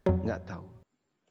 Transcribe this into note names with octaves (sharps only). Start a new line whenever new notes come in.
F2 F#3